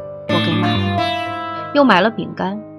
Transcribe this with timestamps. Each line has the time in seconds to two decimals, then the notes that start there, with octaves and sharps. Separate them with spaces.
0.29 A2 D4
0.52 A2
0.63 F4
0.75 G2
0.98 E4